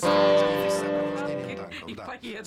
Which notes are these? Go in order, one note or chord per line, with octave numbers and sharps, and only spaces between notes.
G2 F3